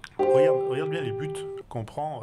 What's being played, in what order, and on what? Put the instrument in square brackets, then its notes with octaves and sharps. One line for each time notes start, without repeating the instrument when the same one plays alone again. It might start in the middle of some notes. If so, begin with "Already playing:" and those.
[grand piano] G4 [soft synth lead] C5